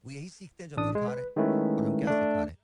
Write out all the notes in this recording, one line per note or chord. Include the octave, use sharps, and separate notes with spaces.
A1 D4 D#6
G#3
B4
D#3 G#3 A3 C#4 E4 B4
A3 D4